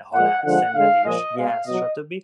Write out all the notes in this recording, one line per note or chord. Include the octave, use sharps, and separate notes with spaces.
A#2 F3 G#3 F#5
D3 F3 G#3 F#5
D3 G#3 F5
A#2 F3 G#3 D#5
B2 G#3 F5
B2 F#3 D#5